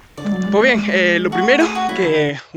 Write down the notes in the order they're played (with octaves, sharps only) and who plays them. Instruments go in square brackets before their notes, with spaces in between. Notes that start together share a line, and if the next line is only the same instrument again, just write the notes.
[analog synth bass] D3 [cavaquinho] D5
[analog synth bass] G#3
F#3
G#3
A3
G#3
[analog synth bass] A3 [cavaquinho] F#4
[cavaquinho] G#4
F#4
[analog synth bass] F#3 [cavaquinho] E4
[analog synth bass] D3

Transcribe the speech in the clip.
Pues bien, eh, lo primero que